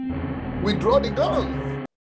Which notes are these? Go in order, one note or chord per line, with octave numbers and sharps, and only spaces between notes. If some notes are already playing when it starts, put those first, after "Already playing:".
Already playing: C4
E2 C#3
E1
E2 C#3
C#2
C#3
C#2 C4
C#3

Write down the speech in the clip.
Withdraw the guns.